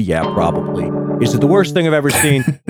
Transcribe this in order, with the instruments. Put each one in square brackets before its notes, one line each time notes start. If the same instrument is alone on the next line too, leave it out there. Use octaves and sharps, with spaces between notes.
[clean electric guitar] D3 A#5 C6 [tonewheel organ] F#3 G#3 D4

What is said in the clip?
Yeah, probably. Is it the worst thing I've ever seen?